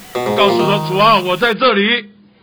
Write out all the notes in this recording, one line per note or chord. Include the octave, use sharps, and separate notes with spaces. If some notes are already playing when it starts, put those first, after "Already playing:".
B2
G#2
C3
A#2
D#3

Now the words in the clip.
告诉说主啊，我在这里。”